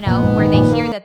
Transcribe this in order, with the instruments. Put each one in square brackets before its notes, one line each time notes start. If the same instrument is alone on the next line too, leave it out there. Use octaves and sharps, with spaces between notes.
[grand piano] A#1 [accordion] B3
[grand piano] G#2
D#3
A#1
[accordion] A#3